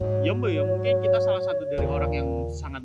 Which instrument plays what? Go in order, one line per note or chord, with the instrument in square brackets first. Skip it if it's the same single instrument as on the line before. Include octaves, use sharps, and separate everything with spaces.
[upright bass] G#2 [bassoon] F#3 [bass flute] C#5
[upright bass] D#2 C#3 [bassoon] A#2